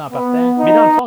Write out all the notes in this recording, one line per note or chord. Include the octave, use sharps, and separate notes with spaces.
B3
D#4